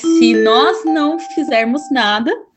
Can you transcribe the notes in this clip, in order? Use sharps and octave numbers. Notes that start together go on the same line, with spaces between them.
E4
A4
G5